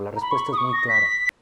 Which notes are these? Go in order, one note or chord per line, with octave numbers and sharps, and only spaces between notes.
A#5
B5
C#6
D#6
C#6
A#6
B6